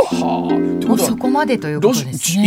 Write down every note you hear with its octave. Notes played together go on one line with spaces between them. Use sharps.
F2 B3
D4 G4
B3
D4 G4